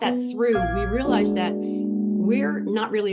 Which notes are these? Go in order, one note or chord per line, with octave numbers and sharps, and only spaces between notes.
B3
A#1 F5 D6 G#6
G#3 A#3 D4 F#4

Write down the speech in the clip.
that through, we realized that we're not really